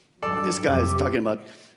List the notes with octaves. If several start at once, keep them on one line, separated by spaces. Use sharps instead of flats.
G2 F#3 A4 D5
F2 C3 G4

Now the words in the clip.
This guy is talking about